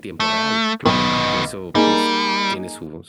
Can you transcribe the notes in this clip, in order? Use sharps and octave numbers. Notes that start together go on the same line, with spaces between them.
A3
B1 D#3 B3
G3 A#3 D#4 G#4